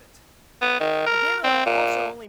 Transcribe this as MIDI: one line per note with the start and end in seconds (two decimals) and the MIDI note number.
0.62 0.78 59
0.80 1.02 51
1.06 1.37 70
1.44 1.62 60
1.66 2.08 46